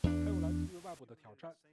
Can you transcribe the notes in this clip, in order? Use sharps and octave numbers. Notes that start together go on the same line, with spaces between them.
E2 D4